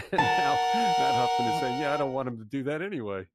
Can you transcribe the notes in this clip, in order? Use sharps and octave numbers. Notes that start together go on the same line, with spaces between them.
A#4 F#5 A5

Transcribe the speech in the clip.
And now Matt Huffman is saying, Yeah, I don't want them to do that anyway.